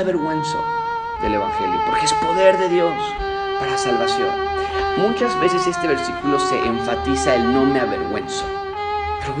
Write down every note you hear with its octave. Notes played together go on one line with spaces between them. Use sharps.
A#4
A4
G#4
G4
G4
F#4
F4
F#4
G4
G4
G#4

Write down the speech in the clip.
avergüenzo del Evangelio, porque es poder de Dios para salvación. Muchas veces este versículo se enfatiza el no me avergüenzo. Pero